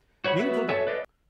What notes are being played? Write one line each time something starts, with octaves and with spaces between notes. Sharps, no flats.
F#4 C#5 F#5 B5
B3 F#4 B4 E5
A4 C#5 E5 G#5
B4 D5 D#5 F5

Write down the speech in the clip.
民主党